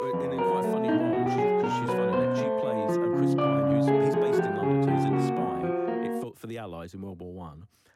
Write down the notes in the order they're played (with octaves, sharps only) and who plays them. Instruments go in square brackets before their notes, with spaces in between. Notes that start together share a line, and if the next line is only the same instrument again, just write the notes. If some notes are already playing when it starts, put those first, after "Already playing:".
Already playing: [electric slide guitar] B4
F2
F#3 A#4
A3
B2 D#4
E4
B2 F#4
G4
F#3 G#4
B2 A#4
F#3 B4
B2 C5
A3
A3
F3
C#3
C#3 D5
C#3
A3 G#4
F3 G#4
F#4
F3 G4
C#3 G#4
F3 G4
A#3 F#4
F2
F3
A#3